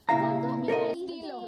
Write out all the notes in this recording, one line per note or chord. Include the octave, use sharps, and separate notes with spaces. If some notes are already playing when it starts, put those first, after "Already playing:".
A#2 C#3 E4 F5 A#5
A4 A#4 C#5 D#5